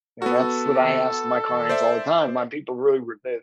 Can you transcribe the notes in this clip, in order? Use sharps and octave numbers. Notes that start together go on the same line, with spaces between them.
B3 F#4 A4
C5 D5 E5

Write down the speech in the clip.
And that's what I ask my clients all the time. My people really,